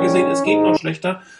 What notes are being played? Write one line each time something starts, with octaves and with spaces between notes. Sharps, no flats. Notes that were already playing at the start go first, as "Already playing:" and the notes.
Already playing: A#1 G#2 D#3 G3 A#3 C#4
G#2 D#3 D#4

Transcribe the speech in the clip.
gesehen, es geht noch schlechter,